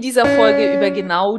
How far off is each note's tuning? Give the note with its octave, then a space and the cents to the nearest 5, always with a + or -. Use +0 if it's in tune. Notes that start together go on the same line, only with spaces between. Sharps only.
C#4 +25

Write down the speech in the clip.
dieser Folge über genau